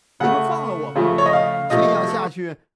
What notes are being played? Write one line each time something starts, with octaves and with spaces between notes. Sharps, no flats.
C#3 A3 F#5
C#3 F3 A3
C#5
D#5
F5
C3 F3 A3 D#5
A4